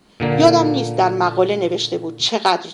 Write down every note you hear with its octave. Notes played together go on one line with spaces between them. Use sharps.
A#2 D3 A#3